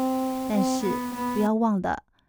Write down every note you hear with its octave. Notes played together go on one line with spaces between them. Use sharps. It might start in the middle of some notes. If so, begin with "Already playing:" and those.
Already playing: C4
C4
B3
B3